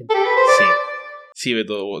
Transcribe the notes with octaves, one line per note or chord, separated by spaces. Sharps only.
A4
G4
B4
C5
D5
D5